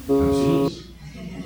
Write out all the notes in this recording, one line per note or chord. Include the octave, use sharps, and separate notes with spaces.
C#3